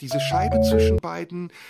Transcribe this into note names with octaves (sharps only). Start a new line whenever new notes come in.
C#3 E5
E2 F#5
A3 C#5
E2 A4